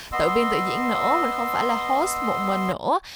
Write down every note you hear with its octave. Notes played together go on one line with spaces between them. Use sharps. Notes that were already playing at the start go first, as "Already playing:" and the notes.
B3 D#5 C6 E6